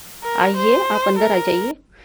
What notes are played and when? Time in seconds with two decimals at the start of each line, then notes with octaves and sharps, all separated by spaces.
0.23 A#4
0.56 C5
1.19 A#4